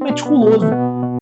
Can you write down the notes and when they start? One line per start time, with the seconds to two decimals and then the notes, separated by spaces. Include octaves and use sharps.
0.01 C4
0.10 B2 D4
0.26 B3
0.41 B2 A3
0.52 G3
0.62 A3
0.72 B2 B3
1.03 B2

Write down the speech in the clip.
meticuloso.